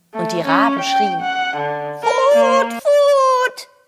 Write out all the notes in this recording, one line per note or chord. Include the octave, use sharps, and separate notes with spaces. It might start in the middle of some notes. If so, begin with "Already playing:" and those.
A3
C#4
G5
F#5
D3
A#4
A#3